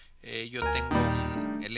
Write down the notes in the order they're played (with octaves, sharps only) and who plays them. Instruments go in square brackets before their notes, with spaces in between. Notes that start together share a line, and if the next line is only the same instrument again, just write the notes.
[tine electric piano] D2 [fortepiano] A#4 G#5
[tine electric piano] D#2 A#2 [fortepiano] D#3 G3
[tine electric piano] A3 D4